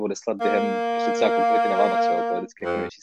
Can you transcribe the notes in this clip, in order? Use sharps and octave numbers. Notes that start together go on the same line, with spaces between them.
A#3
F2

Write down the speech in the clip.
odeslat během, prostě třeba konkrétně na Vánoce, jo, to je vždycky jako největší